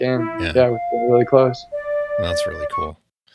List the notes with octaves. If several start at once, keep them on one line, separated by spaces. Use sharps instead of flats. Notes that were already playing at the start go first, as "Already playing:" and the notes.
E4
F5
D5
C#6